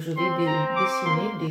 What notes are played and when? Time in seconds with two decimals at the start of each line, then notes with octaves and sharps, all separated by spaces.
0.17 C4 C6
0.47 A#5
0.77 D6
1.05 A#3 C6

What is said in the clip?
je vais dessiner des